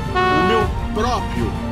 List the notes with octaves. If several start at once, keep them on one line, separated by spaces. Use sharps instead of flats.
F#4